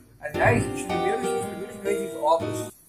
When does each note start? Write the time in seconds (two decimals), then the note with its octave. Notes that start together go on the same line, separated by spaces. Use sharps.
0.34 B3 C4 D4 F4 G4
0.89 G4 B4 D#5 F#5 G5
1.22 B3 G4 A#4 G5
1.43 G#3
1.85 E4 A#4
2.40 A2 D#4 F#4 D#5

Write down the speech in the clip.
aliás, os primeiros, as primeiras grandes obras